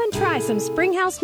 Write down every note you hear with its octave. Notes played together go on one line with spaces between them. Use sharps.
A2 C3 E4 G#4 A4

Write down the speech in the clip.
and try some Springhouse